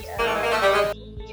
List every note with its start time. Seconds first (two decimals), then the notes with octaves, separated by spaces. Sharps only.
0.18 G#2 E3 A#3
0.26 A3
0.35 G#3
0.43 A#3
0.51 A3
0.62 G3
0.74 G#3